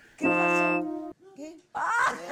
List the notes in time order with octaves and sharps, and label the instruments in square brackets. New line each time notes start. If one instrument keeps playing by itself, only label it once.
[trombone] F3 [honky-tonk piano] D#4 F4 [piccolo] E7